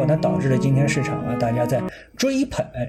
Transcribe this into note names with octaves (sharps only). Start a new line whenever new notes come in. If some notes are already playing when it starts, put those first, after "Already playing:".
Already playing: D#3
F#3
A3
D#3
G#4
B3
D#4
F#3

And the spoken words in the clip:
呢导致了今天市场啊，大家在追捧